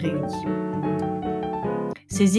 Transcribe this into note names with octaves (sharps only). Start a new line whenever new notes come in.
D#3 F#3 A3 C5
C#5
G5
A5
D#3 F#3 A3
A5
D#3 F#3 A3 G#5
G5
D#3 F#3 A3 F#5
G5
A5
C#3 F3 G#3 B3 G#5